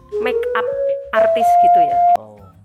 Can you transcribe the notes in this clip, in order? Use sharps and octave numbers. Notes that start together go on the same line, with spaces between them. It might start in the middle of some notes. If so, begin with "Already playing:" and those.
G#4
A4
A#4
B4
C#5
E5
F5
F5